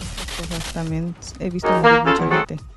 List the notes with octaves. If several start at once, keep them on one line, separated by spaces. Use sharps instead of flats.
F#2 D#3 G#3 A#3 D#4
A#3
C#3 F4 A4
E2
F#3 A3 C4 F#4 G#4 A4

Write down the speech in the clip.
Cosas también he visto morir mucha gente.